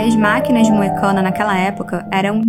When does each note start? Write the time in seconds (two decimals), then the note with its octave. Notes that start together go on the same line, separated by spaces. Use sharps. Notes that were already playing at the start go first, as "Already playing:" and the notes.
Already playing: G2 E3 A5
0.22 D#5
0.41 D5
0.58 G2 E3 E5
0.70 G5
0.77 F#5
0.88 G5
0.96 F#5
1.14 F5
1.32 G#2 E3 F5
2.06 G#2 E3